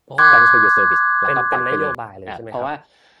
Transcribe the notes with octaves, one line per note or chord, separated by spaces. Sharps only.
C6 D6 F#6 G#6